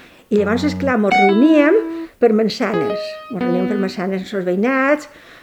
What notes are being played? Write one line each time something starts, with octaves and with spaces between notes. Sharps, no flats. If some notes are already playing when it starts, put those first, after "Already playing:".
F#2
F#5
E4
G#4
D#5
B3